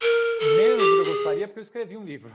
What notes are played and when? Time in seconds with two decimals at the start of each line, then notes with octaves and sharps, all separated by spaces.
0.02 A#4
0.40 A4
0.78 G4
1.04 G#4